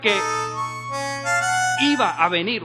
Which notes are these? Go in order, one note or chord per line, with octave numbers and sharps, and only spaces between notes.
D#4 A4
C#6
C#4
F5 A5
F#5
A5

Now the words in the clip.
que iba a venir